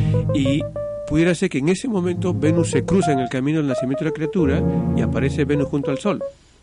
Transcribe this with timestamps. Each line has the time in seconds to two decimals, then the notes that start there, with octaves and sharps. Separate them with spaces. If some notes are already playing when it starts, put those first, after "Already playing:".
Already playing: A1 G#2 D#3
0.14 B4
0.29 C5
0.45 C#5
0.60 D5
0.76 D5
1.97 A1 G#2 F3
2.46 C5
2.58 B4
2.73 A#4
2.88 B4
3.02 F5
3.71 D#5
3.78 E5
3.94 D#5
4.08 A4
4.24 A4
4.39 E2 C#3 F3 A#3 C#4 A#4
5.54 B4
5.60 C5
5.83 B4
5.91 C5
6.06 C#5
6.21 C#5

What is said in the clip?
Y pudiera ser que en ese momento Venus se cruza en el camino del nacimiento de la criatura y aparece Venus junto al Sol.